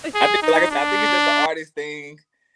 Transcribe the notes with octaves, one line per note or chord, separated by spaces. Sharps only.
G#4
D#4
D4